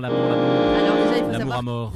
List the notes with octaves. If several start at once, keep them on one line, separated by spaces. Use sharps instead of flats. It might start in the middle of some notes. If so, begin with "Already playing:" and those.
D#3 F3 G#3 A#3 D4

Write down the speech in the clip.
l'amour, l'amour, Alors déjà, il faut l'amour savoir à mort.